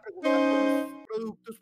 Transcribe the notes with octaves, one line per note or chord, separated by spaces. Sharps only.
C#4 D#4 C5 D#5